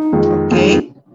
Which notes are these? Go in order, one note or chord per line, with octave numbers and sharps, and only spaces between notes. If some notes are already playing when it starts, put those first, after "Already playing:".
Already playing: D#4
F2 D#3 G#3
F2 D#3 G#3 F4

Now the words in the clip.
¿ok?